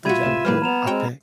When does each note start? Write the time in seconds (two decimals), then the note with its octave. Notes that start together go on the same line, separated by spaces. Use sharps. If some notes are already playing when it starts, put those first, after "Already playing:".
0.05 G3 F4 F#4 E5 B5 G#6 D#7
0.23 C#2 A2 C3 E7
0.45 A2 F3 G3 A#3 B4 B5 F6
0.62 B3 A#5 E7 F7
0.87 G#3 C4 F#4 C#5 G5